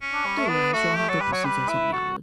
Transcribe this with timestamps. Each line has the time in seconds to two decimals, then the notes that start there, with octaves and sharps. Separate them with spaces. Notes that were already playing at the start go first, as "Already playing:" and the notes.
Already playing: C#4
0.13 D4
0.25 G3
0.38 A3
0.49 B3 D4
0.73 A3 F#4
0.97 A3 G4
1.09 F#3 A4
1.21 G3 B4
1.33 F#3 C#5
1.45 G3 B4
1.68 E4
1.93 F#4 A4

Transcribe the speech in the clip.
对我来说，他都不是最重要的。